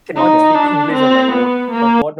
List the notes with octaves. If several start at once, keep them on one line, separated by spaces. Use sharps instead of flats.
D#4
D4
C4
B3
A#3